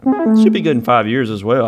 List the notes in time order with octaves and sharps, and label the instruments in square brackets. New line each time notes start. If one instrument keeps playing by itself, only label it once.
[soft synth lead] C4
G#4
E4
A3